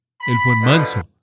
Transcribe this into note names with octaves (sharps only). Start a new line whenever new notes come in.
B5
B2 D3 F3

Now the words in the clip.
Él fue manso.